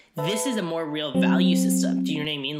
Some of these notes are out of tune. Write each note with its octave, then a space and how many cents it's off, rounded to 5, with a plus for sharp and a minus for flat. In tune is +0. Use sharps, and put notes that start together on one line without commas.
B4 +20 E5 +0 A5 +0
F#3 +5 C4 +5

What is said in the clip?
this is a more real value system. Do you know what I mean?